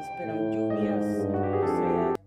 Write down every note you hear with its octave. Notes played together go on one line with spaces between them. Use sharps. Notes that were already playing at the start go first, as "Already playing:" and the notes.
Already playing: G5
A2
G#2 D#5
G2
F#4
G4
G#4
F2 A4
G4